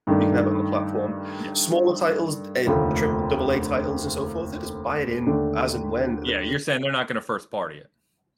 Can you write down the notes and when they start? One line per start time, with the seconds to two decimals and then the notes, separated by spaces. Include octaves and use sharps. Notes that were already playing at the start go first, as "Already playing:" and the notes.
0.07 G2 D#3 A3 D4
2.66 F1 D#2 D3 F3 A3
5.27 D#2 D3 A3 D4